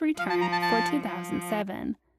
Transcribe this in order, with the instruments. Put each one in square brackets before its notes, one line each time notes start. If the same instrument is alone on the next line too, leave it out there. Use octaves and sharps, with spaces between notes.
[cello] F3 [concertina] F5
[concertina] A5
A#5
A5
A5
[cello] F3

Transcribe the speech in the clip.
return for 2007